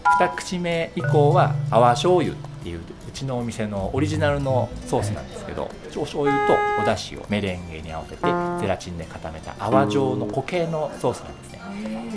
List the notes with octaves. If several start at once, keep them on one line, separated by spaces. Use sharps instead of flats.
G#5 B5 F6
B2 D3
A#1
G2
G2
B1
A2
A1
D1
G#2
G#4
F3
G#2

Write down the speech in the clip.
二口目以降は泡醤油っていううちのお店のオリジナルのソースなんですけどお醤油とお出汁をメレンゲに合わせてゼラチンで固めた泡状の固形のソースなんですね。